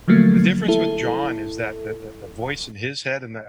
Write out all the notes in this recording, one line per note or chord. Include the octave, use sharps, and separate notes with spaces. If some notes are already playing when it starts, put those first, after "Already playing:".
D3 F3 F#3 A3 A#3
E4 A4